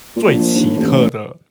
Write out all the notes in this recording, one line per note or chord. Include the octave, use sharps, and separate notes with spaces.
A#2
A#1
D#2
A1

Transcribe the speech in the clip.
最奇特的，